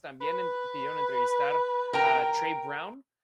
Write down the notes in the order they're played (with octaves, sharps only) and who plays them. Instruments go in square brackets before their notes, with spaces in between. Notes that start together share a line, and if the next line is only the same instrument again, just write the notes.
[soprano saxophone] B4
[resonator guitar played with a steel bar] A#4 G5 A#5